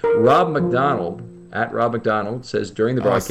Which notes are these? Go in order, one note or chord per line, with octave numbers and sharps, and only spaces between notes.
A#4
F3